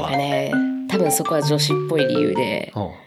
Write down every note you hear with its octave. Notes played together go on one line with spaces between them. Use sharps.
F5
D#5
C4
A4
G5
D6
D3
F#4
C5
A4
A#5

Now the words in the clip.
なんかね、多分そこは女子っぽい理由でうん、